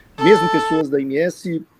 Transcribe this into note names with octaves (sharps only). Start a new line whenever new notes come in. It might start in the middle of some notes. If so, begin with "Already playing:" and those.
A4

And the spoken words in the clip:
mesmo pessoas da MS,